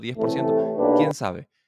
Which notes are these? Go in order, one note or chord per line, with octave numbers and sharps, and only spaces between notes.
A2 C3 E3 A3
B1 A#3 D4 G4 B4